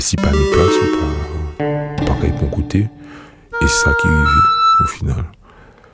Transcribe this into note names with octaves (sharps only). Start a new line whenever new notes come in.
G3
G4
F#4 A4
D#4 F#4
D3
E1 D4
A#4
E6